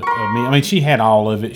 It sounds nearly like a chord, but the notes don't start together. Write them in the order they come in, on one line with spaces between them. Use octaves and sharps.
C#6 A#4 C6